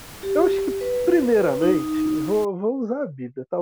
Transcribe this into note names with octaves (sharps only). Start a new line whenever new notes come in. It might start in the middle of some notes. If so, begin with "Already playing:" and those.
G4
B4
D#4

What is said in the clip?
eu acho que Primeiramente, vou, vou usar a Bíblia, tá?